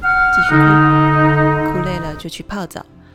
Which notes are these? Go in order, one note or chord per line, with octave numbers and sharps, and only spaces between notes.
F#5 F6
D3 D#4